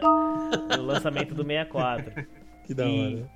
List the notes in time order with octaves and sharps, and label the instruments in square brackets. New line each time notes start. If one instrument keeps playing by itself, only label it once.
[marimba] D#4 E5 A#5 D#6